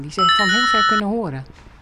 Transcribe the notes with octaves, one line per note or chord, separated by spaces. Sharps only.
E6
A6
A#6
F#6